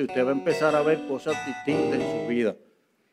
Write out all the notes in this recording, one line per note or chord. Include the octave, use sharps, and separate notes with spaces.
F#3
A#4 C5 C#5 E5
B3 D4 C5
F#5 G#5 A5 B5 D6 D#6
A#1 D#2 C3 F3 G3 G#3
D#3 C#4 E4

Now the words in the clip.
y usted va a empezar a ver cosas distintas en su vida.